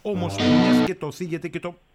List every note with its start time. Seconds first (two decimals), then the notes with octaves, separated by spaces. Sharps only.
0.14 G2
0.40 B3 D#4 A4